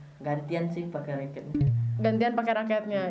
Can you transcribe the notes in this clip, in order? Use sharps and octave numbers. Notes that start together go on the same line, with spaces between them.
D4
C#3
A#2